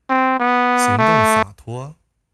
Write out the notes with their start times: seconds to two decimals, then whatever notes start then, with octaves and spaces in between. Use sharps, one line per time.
0.10 C4
0.40 B3
0.99 A3